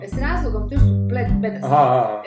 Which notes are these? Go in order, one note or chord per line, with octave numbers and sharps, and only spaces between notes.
G1
G2
D3 G3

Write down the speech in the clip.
e, s razlogom to su bled, bedasti. Aha, aha.